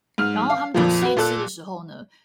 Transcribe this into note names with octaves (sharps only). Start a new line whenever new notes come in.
G#2 F6
F5
F2 A#2 F3
F#4 B4
A#2 A4 F#6